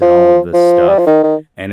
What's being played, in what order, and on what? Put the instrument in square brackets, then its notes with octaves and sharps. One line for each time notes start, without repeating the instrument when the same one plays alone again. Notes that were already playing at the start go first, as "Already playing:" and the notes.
[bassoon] F3
F3
G3
F3
D#3
D#3